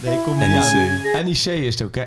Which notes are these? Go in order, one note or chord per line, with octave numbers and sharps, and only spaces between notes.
E4
G#5
C#3
C#3
G#4 A#6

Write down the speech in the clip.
Nee, kom niet aan. NEC. NEC is het ook, hè?